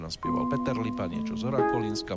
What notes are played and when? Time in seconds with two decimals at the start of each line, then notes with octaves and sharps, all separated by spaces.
0.23 B3 F4 C6
1.13 A3
1.58 E4 F#4 G#4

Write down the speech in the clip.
naspieval Peter Lipa, niečo Zora Kolínska,